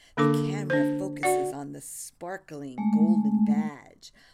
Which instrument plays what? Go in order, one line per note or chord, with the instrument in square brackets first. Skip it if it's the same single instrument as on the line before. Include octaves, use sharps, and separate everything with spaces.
[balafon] D3 A#3 D4 A4 D6
D4 C5
F#4 D5 F#5
[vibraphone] G#3 A3